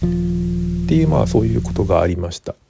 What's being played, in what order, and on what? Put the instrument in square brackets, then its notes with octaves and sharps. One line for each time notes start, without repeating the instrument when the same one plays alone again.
[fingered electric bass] D#1 F3